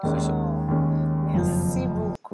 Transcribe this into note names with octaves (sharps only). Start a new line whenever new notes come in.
D#2 D#3 G#3 C#4
D#2 D#3 G#3 C#4
F#1 F2 F3